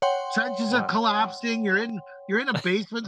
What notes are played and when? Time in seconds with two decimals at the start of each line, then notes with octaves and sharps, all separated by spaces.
0.02 C#5 F#5 G5 C6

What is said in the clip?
Trenches are collapsing. You're in you're in a basement.